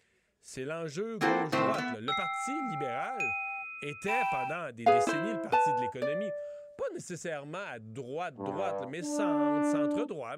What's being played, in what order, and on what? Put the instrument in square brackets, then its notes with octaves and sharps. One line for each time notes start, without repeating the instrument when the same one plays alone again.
[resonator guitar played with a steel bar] A#3 C4 E4 F#4 A4 C5
A2 C3 A3 C4 C5 E5
B3 E5
[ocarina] G5 [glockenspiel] E6 C7
[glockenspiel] D#7
[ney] G5 [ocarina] B5 [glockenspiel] D7 E7
[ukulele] G#4 B4 F5
E4 C5
B4 A5
D5
[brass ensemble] G2
D4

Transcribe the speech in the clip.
c'est l'enjeu gauche-droite. Le Parti libéral était pendant des décennies le parti de l'économie. Pas nécessairement à droite, droite, mais centre, centre-droit.